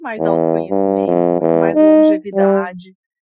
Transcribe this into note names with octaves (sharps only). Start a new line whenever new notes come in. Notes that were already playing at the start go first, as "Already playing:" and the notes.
E2
G2
F2
E2
D#4
G3